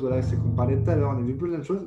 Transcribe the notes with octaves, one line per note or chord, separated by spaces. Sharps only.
E2 A2 D#3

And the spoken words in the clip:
Voilà, c'est qu'on parlait tout à l'heure, on a vu plein de choses.